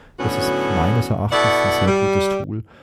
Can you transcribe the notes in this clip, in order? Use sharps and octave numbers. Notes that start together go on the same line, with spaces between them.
A2 D3 F#3 B3 C#4 F#4
B2 E4 A4 D5 F#5
G3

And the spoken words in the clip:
ist es meines Erachtens ein sehr gutes Tool,